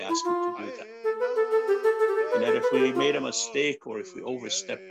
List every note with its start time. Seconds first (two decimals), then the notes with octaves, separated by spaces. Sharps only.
0.09 E4
0.24 F4
1.04 A4
1.20 B4
1.36 A4
1.51 A4
1.68 G4
1.84 A4
1.99 A4
2.08 G4
2.15 A4
2.31 B4
2.47 A4
2.62 B4
2.73 A4
2.79 G4
2.95 F4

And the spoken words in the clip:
ask them to do that. And that if we made a mistake or if we overstepped